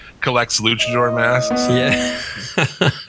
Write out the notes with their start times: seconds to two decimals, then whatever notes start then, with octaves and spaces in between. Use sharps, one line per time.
0.81 A2 D#5
1.51 B3